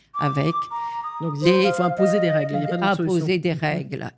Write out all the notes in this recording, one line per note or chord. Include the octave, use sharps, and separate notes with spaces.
D6
A#5
D#6
C5
F5
D#5
F5